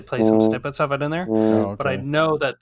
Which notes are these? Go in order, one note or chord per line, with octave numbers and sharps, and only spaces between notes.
A2
A2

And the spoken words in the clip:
play some snippets of it in there. Oh, okay. But I know that